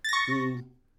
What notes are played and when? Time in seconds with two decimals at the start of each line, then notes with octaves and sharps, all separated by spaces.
0.04 A6
0.09 A#6
0.13 C#6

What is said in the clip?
who